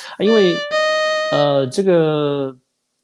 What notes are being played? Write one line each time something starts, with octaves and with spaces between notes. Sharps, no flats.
D5
D#5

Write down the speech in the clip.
因为呃这个